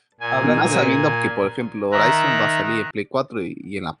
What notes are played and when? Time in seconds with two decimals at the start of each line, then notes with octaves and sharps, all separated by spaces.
0.20 A#2 G#5
1.92 D#3 E5 A#5 F#6